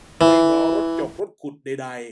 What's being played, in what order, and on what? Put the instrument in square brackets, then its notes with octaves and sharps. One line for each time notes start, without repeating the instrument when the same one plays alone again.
[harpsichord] E3